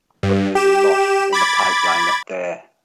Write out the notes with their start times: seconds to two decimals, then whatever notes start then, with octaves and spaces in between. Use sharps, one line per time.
0.23 G2
0.55 G4 E7
1.33 B5 D6 G#6 A6